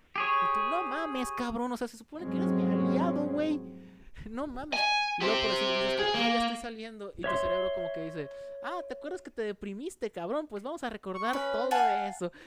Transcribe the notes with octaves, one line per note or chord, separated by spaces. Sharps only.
G4 G#4 C#5
F1 G#2 F#3 G#3 C4 C#4
G#5
G4 C5
G#4
A#3
C#5 E5 C6
C#6
C#4 B4
F5 F#5 G#5 A5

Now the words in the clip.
Y tú, no mames, cabrón, o sea, se supone que eres mi aliado, güey. no mames. Y luego por decir, dices tú, ah, ya estoy saliendo. Y tu cerebro como que dice, ah, ¿te acuerdas que te deprimiste, cabrón? Pues vamos a recordar todo eso.